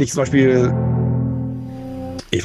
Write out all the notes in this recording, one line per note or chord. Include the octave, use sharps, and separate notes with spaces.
E2 B2 F#3 A3 C4
F#2 F#3 C4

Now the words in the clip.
ich zum Beispiel, ich